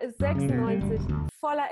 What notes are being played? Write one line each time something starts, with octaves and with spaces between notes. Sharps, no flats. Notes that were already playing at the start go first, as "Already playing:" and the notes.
F#2
C#3
B2
G3
G1
E1
D2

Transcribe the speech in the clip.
ist 96, voller